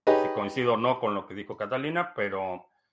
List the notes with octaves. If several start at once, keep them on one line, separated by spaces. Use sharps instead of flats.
D#4 G4 G#4 B4 C#5 D#5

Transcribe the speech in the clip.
si coincido o no con lo que dijo Catalina, pero